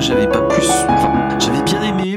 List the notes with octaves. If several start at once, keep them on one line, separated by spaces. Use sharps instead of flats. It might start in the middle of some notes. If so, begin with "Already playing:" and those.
Already playing: C#2 C#3 E3
C#2 B4
C#5
C#3
D5
E3
F#5
C#2 G#5
C#2
C#3
E3